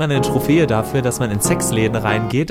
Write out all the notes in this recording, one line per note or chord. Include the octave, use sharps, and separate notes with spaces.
D2 C#3 F3 G#3 G#4
F#4
C2 C3 F3
F4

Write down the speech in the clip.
man eine Trophäe dafür, dass man in Sexläden reingeht,